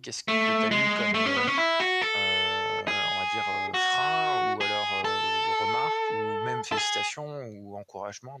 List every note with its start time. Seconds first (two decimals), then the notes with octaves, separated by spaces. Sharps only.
0.28 A3
0.71 G#3
1.14 A3
1.26 C#4
1.36 B3
1.47 C#4
1.58 E4
1.80 F#4
2.02 A4
2.88 G#4
3.74 F#4
4.61 G#4
5.05 A4
6.72 A4
6.77 G#4